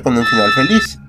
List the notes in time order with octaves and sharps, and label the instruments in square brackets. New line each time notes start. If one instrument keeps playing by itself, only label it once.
[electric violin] E6 A6